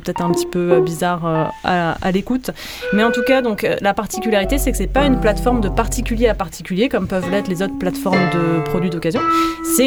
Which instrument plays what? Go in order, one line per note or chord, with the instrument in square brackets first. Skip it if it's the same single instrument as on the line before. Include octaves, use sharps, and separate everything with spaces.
[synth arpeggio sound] A#5
F4
F#4
A5
[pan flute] B4
[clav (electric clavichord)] F#4
[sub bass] F#1 [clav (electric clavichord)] F#3 E5
[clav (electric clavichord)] E3 G3
F#2 C3
[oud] C#4
D3 D5 F5
E4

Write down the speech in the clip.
peut-être un petit peu euh, bizarre euh, à, l'écoute. Mais en tout cas, donc, euh, la particularité, c'est que c'est pas une plateforme de particulier à particulier, comme peuvent l'être les autres plateformes de produits d'occasion. C'est